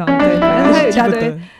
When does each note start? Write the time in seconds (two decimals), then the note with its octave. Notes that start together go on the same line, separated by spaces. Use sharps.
0.07 C#4
0.19 D4
0.42 E4
0.65 D4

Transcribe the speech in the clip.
对，反正他有一大堆